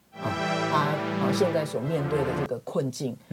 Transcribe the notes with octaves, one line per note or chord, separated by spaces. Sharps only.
A2 E3 G3 E5 G5
E2 D3 F3 C5 E5
C5